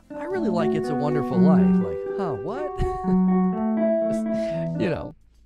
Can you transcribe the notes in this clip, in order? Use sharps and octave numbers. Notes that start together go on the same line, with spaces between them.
D4
A2
F#4
B3
F#4
F#3
G4
B4
G4
G4
F#4
F#4
F#3
F#4
A3
E4
A3
E4
E2
D4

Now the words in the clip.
I really like It's a Wonderful Life. Like, huh, what? You know,